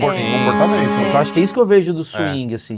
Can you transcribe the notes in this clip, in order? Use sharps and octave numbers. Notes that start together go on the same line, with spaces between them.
G#3 C#4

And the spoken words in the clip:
Compor- Sim, comportamento. Então, eu acho que é isso que eu vejo do swing, assim.